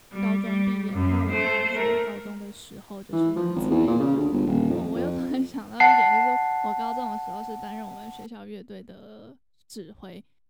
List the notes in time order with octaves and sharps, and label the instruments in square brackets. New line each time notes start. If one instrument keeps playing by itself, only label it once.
[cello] G3
G3
F#2
A3 C5
A3 A#4
[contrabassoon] E3
F3
G#1
E2
A#2
C#3
D2
G1
D#1
F2
F2
[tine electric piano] F#5 A5 C7